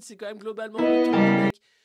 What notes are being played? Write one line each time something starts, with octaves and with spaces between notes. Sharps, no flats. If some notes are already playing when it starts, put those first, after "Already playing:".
B3 E4 D#5
C#3 G3 A#4 G5 A5